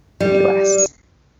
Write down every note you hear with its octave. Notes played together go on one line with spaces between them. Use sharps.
G3